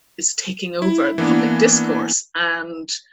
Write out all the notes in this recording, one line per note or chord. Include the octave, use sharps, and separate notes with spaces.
E4
E3 A#3 B3 D4